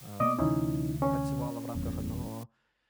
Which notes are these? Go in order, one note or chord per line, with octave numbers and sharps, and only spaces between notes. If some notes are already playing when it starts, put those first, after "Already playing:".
B2 A#3 B3 D5 D#5 D6
D2 C3 E3 C#4 D#4 E4
C#4
F#1 E2 G2